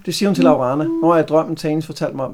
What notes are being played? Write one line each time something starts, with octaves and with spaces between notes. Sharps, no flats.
C4
E4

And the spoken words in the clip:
Det siger hun til Laurana. Når jeg drømmen, Tanis fortalte mig om.